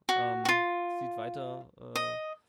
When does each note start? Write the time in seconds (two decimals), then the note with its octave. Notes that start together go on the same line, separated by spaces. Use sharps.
0.09 F#4
0.45 F4 F#4
1.95 D#5